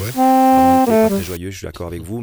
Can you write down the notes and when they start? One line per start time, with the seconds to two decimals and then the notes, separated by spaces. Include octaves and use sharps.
0.17 C4
0.86 A#3
0.90 A3
1.09 G3